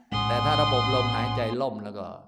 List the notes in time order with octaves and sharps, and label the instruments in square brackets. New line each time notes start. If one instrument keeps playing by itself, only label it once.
[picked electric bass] A#1 A2 G#3 [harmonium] C#4 F#5 [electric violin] C6 D#6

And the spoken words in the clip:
แต่ถ้าระบบลมหายใจล่มแล้วก็